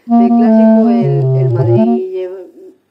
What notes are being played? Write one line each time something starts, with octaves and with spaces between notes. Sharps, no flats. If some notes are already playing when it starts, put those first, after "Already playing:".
A#3
A#3
A3
A#3
C#3
C3
A#2
C3
A2
A#2
A3
A#3